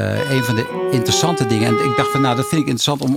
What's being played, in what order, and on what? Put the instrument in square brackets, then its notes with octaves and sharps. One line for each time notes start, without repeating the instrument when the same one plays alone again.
[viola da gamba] B4
F#3
G4
G#4